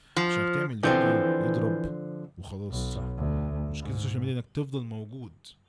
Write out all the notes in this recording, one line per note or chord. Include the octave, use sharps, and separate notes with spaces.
F3
D3 E3 F3 C4 G6
B1
D2
G#2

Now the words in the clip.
مش إنك تعمل فيديو يضرب وخلاص. صح. مشكلة ال social media إنك تفضل موجود